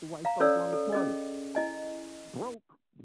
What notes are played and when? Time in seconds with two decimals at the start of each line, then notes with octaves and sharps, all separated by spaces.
0.25 F5 A#5
0.40 C#4 A4 C#5 D5 E6
0.73 A4
0.92 C#4 G#4 D#5
1.55 E4 D#5 G#5